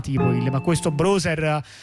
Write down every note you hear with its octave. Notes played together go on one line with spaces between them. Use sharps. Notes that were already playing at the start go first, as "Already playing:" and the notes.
F3 D4 G#4 A5 D#6 E7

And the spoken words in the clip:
tipo il, ma questo browser